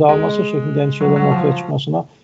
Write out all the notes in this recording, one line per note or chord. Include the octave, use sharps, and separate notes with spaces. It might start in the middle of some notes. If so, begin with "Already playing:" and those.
G#3
F#3
F#3
F3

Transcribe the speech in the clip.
dağılması şeklinde endişelerin ortaya çıkmasına